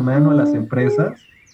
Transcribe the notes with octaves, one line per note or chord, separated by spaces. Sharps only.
D4
G#4